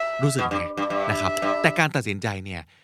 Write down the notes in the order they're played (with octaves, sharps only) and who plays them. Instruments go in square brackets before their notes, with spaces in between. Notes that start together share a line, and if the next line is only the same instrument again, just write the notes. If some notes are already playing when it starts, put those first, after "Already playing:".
Already playing: [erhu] E5
[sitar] B2
G2
G2
[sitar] G2 [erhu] E5
[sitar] G2